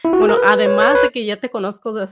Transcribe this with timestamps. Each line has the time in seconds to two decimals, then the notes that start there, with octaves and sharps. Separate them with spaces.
0.05 E4
0.13 F#4
0.21 G#4
0.29 A#4
0.37 B4
0.66 C#5
0.81 C#5
0.95 B4